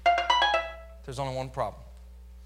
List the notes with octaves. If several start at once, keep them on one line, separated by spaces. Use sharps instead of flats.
F5
F5
B5
G#5
E5